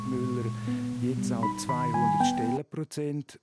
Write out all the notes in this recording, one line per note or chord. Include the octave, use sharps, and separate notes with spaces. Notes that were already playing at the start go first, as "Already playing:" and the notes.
Already playing: A#2 G#3 C#6
A#2
A#2
B3
B2
G3
D#4 B5
D#3 B5
G3 G#5
B3 G5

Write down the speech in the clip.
Müller jetzt auch 200 Stellenprozent